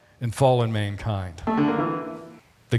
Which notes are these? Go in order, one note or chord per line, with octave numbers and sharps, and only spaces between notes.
A3
D3
A#3
E3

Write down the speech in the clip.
and fallen mankind. The